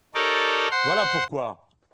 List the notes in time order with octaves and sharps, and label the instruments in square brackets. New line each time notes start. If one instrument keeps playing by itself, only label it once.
[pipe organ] D#4 G4 A4 A#4 C#5 D5
C5 F#5 C6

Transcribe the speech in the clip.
Voilà pourquoi